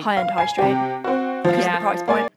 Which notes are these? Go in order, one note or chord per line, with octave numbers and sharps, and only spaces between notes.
F5
G#5 C7
C3 G4
C4 F#4
F3 F5
A#3 D5 G#5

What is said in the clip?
high end, high street, because of the price point.